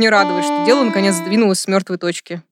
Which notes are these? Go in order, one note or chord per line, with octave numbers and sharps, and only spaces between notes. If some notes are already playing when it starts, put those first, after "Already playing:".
D4
E4